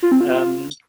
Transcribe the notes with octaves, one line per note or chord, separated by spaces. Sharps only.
F4
C4
F4